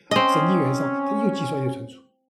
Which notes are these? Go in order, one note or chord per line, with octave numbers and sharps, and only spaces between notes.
C4 C#4 D#5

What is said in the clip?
神经元上，它又计算又存储。